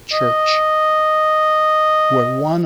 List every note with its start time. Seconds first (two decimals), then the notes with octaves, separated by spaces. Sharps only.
0.13 D#5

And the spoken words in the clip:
church. Where one